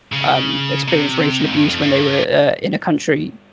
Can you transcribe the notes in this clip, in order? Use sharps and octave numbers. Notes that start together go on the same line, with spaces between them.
C#3
C3
G#2
G2
F2
G2